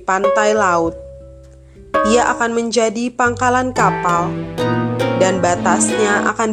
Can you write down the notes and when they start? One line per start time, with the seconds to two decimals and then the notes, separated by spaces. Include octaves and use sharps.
0.24 C#5
1.94 D#4 C#5
3.76 E3 G4 A4
4.09 D5
4.58 A#2 B3 D#4 A#5
4.99 C4 C#4 A#4
5.52 A3 D#4
5.88 F#4 B4 G#5